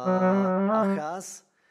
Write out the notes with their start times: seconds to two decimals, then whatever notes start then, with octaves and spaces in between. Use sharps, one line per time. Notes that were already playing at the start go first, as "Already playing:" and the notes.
0.06 F#3
0.19 F#3
0.31 G3
0.45 F#3
0.57 G3
0.70 A3
0.82 G3